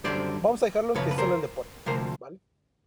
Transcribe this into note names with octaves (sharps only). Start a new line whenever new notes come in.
F#2 D3 G3 C5 D5
F#2 C#3 F3 B4 C#5
B4
A#4 C5
D2 C3 F3 A#4 C5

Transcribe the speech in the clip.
vamos a dejarlo que es solo el deporte, ¿vale?